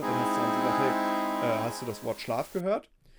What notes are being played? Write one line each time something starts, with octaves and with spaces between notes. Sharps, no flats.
G#3 C4 D#4 E4 G#4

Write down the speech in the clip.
Und dann hast, haben sie gesagt, hey, äh, hast du das Wort Schlaf gehört?